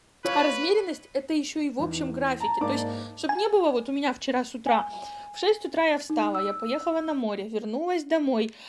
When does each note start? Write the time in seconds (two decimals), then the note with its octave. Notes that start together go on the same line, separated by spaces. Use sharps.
0.25 F4 B4 C#5
1.79 E2 D#4
2.40 A5 A#5
2.60 G#2 A#3 D5 A5 D6
3.29 G#5
4.66 G#5
6.10 D#4
6.35 E6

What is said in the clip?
А размеренность это еще и в общем графике. То есть, чтобы не было, вот у меня вчера с утра, в 6 утра я встала, я поехала на море, вернулась домой,